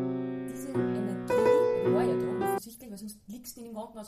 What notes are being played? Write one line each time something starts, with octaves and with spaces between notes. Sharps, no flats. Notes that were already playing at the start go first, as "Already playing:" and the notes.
Already playing: C3 F#3
B2 F#3
B4
A4
B4
B2 F#3
G4